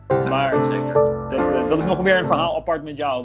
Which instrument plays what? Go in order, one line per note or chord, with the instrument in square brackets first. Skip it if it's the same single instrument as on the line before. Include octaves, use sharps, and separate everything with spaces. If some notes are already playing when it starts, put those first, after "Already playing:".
[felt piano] C2 [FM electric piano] G4 C5
[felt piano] C3 A3 D4 [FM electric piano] A4 D5
[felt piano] F1 [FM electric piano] A4 D5
[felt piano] F2 F3 D4 F4
D2
C3 A3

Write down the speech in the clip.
Ja, maar zeker. Dat, uh, dat is nog weer een verhaal apart met jou.